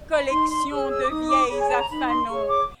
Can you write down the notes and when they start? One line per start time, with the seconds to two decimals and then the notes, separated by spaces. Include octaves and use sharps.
0.11 B5
0.30 D#4 C6
0.50 C6
0.70 G#4 C#5 E6
0.89 E6
1.04 D6
1.09 D#4 D#6
1.29 D6
1.49 G#4 C#5 B5
1.60 G#5
1.69 A5
1.79 A#5
1.89 D#4 B5
2.09 C6
2.28 G#4 C#5 C#6
2.48 D6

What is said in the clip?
collection de vieilles affanons.